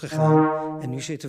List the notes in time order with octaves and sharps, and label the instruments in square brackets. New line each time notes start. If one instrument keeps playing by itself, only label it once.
[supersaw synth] D#3